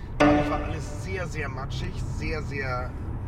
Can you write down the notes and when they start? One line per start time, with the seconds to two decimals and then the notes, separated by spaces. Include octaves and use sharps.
0.20 D3 D4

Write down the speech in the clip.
Dadurch war alles sehr, sehr matschig, sehr, sehr,